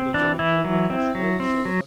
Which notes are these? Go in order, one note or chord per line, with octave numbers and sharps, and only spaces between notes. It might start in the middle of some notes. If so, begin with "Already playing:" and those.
Already playing: C4
E3 D4
E3 E4
F#3
C4
F#3
C4
F#3